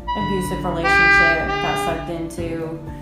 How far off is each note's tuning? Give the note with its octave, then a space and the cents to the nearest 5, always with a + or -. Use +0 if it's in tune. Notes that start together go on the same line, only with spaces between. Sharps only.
B5 -15
G4 +25
G4 +45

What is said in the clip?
abusive relationship, got sucked into